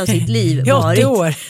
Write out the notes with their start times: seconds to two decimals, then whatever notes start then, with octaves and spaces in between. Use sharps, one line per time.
0.07 A#2
0.27 A#2
0.47 C3
0.67 A#2
0.81 G#2
0.87 A#2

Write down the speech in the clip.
av sitt liv I 80 varit,